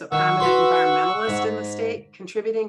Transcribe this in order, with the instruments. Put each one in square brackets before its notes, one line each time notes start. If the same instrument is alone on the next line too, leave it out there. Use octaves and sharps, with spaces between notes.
[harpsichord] D#3 [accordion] F#5 C#6 E6
[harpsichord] F#4 B4 C6
G#2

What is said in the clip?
a prominent environmentalist in the state, contributing